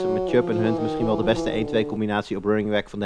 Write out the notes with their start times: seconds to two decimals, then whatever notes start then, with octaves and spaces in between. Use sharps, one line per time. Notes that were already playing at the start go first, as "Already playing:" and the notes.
Already playing: F#3
0.28 E3
0.36 F3
0.51 F3
0.64 E3
0.78 D#3
1.00 E3
1.22 F3
1.35 E3
1.49 D#3
1.63 D3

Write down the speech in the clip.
Met Chubb en Hunt misschien wel de beste 1-2 combinatie op running back van de